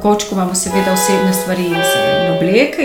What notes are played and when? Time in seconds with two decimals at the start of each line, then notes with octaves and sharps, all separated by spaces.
0.69 G#4 B4
1.72 G4 C#5